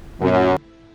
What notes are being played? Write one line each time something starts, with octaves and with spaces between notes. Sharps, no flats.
F#2